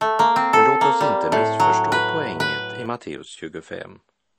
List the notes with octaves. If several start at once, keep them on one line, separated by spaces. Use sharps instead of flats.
A3
A#3
C4
A4
A#3
G3
A2
F#3
B4
B4